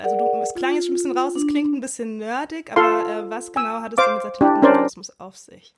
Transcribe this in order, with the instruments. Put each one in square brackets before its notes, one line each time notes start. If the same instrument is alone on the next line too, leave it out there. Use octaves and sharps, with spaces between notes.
[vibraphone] G#4 A#4 D5 F#5
F4
D4
[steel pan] F4 A4 F5 C6
G#5 E6
C5 F5 D6
D4 E4 G4
C#4 D4 A#4 C5 D5